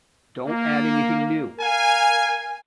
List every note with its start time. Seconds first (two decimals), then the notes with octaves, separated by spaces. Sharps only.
0.47 A#3
1.59 A#4 F5 G#5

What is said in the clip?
Don't add anything new.